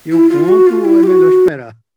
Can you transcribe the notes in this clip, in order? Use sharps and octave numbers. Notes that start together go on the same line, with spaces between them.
E4
F4
F#4
F4
E4
G4
F#4